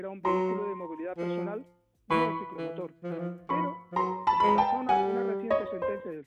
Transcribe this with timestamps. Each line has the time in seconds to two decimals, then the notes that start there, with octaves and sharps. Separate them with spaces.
0.25 F#3 A#5 C6
1.18 F3
2.10 E3 B5 C#6
2.57 E3
3.03 F3
3.11 E3
3.19 F3
3.49 F3 B5 C#6
3.92 F3
3.96 F#3 A#5 C6
4.27 A5 B5
4.40 G#3 B5
4.49 A#5
4.58 G5 A5
4.89 G3 F#5 G#5
5.50 C#5 D#5
5.82 C5